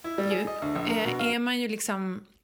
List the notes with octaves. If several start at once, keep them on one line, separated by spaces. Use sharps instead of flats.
E4
G3
G#4
D#5
D2
A#1
A#4
B2
F5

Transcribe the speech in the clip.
ju, eh, är man ju liksom